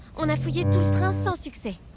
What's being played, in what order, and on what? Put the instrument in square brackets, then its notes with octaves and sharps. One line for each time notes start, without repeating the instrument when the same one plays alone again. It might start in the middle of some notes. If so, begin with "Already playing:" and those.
[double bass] F1
G2